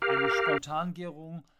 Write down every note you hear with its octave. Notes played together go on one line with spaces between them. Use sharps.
G4 A#4 F5